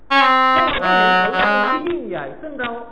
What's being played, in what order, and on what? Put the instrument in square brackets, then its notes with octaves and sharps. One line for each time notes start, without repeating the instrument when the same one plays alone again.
[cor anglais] C#4
C4
F#3
F#3
G#3
C4